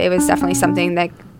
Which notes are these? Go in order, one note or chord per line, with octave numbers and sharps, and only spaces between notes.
C#2 D4
C#2
C#4
B2
D4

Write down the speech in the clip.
It was definitely something that